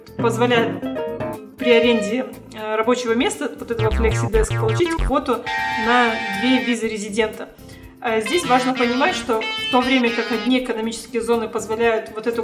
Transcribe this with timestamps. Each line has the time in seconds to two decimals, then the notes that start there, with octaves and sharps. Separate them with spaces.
0.19 B2 G3 C4
0.54 A2 D#3 E3 F#3 B3 C#4
0.82 C4 E5
0.95 A#4 C#5 D#5
1.20 A2 D3 A#3 D#5 F#5 A5
1.63 D#5
3.79 A#2
3.91 C2
4.11 A#2
4.34 G1
4.50 A#2
4.69 A#2
4.85 E4
4.99 F#1
5.47 A#3 G5 A5
8.27 C5
8.45 E3
8.77 A#3
9.43 A4
9.82 C4
10.07 G#3